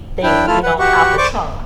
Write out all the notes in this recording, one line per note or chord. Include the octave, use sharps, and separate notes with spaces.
D4 E4 G5
A3 E4 F4 A4 F6
B4 F#5
F#4 G4 F#5 C#6
C5 D5 C#6 D6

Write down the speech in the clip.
thing, you know, out the trunk.